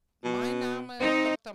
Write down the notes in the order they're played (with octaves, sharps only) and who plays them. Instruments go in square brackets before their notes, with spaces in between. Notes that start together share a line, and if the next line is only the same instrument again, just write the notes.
[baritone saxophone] B2
[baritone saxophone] C4 [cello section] D#4